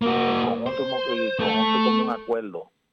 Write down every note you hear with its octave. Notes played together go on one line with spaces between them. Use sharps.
A#3 F#4
C5
A3 A4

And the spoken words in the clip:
en conjunto y, conjunto y como un acuerdo